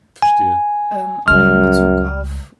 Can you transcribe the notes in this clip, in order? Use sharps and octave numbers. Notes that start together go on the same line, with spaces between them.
G#5
C#2 F#2 G3 F6